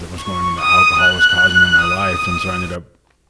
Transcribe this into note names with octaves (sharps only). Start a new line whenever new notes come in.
C#6
D#6
F#6
D#6